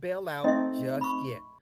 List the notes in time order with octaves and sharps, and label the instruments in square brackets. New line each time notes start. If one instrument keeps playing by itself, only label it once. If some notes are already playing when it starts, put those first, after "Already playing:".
[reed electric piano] A3 C4 D#4 [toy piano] D#5 E5
[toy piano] B5 C#6